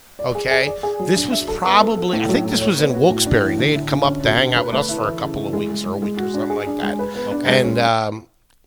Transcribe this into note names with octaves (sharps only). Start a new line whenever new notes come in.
D5
G#4
G#4
D5
G#4
F#3
D4
E5
A4
B3
A4
A4
A2
F#3
A2
C#5
B3
F#4
A2
D4
E3
D3
E4
D3
C#4
B2
F#4
B4
A3
E4
E3
C#3
E3
G#3
G#3
G#3
G#3
F#4
D4
G#4
D4
G#3
B4
B3
D4
G#3
C#4